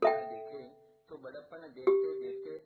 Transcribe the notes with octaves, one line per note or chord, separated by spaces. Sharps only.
A4 E5 G5
G4